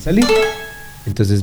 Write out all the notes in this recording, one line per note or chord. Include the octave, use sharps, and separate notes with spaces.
D5
A4
E5
G#5